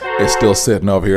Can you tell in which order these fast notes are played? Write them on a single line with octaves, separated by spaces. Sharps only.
C5 F#4 A#5 A4